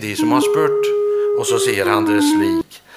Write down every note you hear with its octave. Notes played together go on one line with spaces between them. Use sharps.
D#4
D4
G#4
G4
G4
F4
E4
D#4
D4
D#4
E4